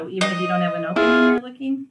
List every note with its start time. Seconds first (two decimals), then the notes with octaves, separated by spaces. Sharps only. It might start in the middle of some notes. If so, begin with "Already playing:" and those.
0.21 D#5
0.96 E4 F4 G#4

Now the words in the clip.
So, even if you don't have an opening, you're looking?